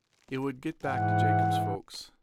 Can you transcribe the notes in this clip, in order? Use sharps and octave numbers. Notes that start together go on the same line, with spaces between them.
G#2 E3 F#5